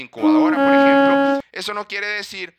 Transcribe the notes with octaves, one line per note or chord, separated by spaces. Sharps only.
D#4
C#4